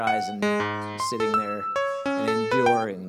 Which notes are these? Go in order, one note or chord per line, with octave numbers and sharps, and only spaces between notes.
F#5
G#3
G#2
C6
A4
E6
C#5
C#4
A4
B4
G5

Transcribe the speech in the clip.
eyes and sitting there and enduring